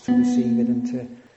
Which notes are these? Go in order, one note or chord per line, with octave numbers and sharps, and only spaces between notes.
B3
A#3
B3